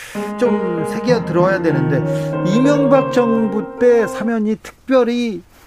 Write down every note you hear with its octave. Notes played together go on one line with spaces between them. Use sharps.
G#3
G#3 A#4
G#3
F2
F3
D#3
C#4
D#3 C5
C5
A#3
C#5
C#3 C5
C5
C4
A#4
C4
A#4
C4
C5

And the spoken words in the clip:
좀 새겨 들어야 되는데 이명박 정부 때 사면이 특별히